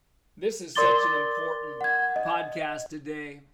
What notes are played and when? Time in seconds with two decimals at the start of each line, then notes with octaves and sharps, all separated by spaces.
0.75 A#4 D5 C6 D6 A6 G7
1.81 F#5 G#6
2.16 D#5